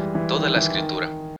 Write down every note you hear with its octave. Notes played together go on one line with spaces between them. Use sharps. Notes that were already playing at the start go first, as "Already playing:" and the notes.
Already playing: E3 G3 G#3
E3
D#3
E3
D#3